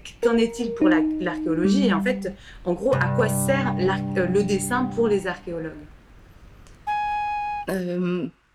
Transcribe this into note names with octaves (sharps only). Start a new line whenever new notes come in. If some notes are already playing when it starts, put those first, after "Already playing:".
A#4
D#4
G3
G2 C3
G#5